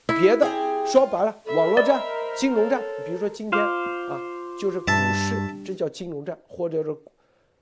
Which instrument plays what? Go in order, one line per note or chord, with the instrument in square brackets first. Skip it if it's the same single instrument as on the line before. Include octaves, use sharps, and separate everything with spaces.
[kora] E4
[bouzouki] C4 G4 G#4
F4
[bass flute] A4 [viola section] A#4 C5 [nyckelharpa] E5 B5
[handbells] D5 [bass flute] D#5
[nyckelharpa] A4 [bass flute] C#5
[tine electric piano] F4 D6 [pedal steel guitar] C5 F5
[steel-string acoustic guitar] G2 [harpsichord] E5 A5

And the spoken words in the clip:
别的说白了，网络战、金融战，比如说今天啊，就是股市，这叫金融战，或者是